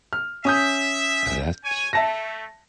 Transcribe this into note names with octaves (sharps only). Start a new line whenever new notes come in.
F6
C#4 E5 D#6 G6
C#5 G#5
A3 E5 A5 A#6